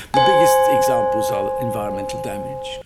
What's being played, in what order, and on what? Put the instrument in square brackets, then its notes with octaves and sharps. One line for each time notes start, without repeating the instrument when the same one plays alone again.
[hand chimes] C5 G#5